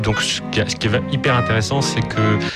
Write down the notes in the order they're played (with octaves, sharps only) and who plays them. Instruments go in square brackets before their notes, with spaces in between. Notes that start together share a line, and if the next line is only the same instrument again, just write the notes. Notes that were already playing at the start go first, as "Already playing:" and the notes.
Already playing: [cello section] C3 E3 G#3
[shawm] B4
[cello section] F#2 D#3 G#3 B3
F2 D3 G3 C4
[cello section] F#2 D3 F#3 [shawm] D#5
[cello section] D3 F3 A#3 D#4 G4
[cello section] G2 E3 G#3 C#4 F4 [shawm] E5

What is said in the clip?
Donc ce qui, est hyper intéressant, c'est que